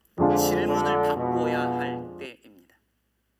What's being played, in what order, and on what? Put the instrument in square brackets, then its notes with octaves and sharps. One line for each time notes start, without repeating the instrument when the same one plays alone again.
[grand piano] F2 F3 G#3 D4 F4 [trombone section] D3
[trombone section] D3
B2